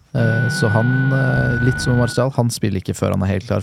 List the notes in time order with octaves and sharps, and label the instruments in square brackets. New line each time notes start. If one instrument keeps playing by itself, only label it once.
[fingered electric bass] D3 D#3 F#3 [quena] F#6
[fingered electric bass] F#1 D2